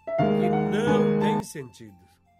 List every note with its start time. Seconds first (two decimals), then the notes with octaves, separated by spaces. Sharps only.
0.07 E5
0.18 D#2 D#3 G#3 F5
0.43 F5
0.53 F#5
0.86 D#2 D#3 G#3 G#5
1.21 A5